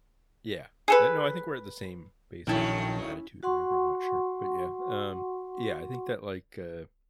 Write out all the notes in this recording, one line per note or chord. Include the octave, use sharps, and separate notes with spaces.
G#4 A4 B4
A#1 A2 D#3 F#3 C#4 E4 G5 A5
F#4 F#5 C6 C#6